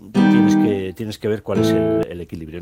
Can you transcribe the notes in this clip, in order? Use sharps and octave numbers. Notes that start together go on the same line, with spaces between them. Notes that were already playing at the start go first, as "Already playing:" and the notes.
D#3 G3 B3 D#4 G4
A2 E3 A3